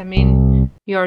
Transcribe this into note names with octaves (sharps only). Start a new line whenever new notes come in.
C2